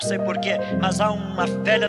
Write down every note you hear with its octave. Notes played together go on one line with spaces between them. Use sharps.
A#2 G3 A#3 D#5
D#5
F5
D#5
C5
F2 C3 G3
C3 G3 A#3 C5
A#4